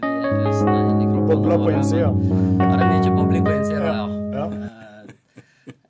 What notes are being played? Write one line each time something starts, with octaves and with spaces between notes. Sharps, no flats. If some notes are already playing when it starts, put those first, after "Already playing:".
C#4 D#5
C#5
G#2
G#4
G#2
F#4
G#3
G#2
G#2
C#4
F#2
F#2
F#2 F#4
F#4
F#2
G#3
G#3 D#5